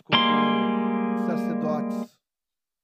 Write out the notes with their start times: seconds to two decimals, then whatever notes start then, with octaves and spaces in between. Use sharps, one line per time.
0.13 G3 G#3 A#3 C6